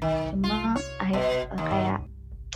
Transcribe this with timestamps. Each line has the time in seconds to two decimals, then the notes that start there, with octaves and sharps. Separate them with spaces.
0.02 D#3
0.44 F4
0.76 C#5
1.13 B2
1.58 D#2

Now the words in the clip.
cuma akhir eh, kayak